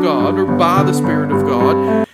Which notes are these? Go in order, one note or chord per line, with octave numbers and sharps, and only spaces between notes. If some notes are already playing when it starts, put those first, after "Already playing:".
Already playing: F#3 D4
G2
G1 B3
D3
G1
G2
G2 C4
A3